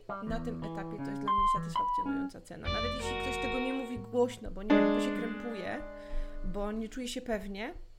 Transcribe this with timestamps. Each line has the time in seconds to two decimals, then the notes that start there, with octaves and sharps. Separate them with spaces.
0.09 G3
0.27 E2
0.62 E3
0.98 C#3
1.28 C6
1.56 E3
1.76 B5
2.06 C#4
2.65 F1 E2 D5
3.01 F#4 A#4
3.96 A2
4.70 G#3 D4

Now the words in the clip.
na tym etapie to jest dla mnie satysfakcjonująca cena. Nawet jeśli ktoś tego nie mówi głośno, bo nie wiem, bo się mhm. krępuje, bo nie czuje się pewnie,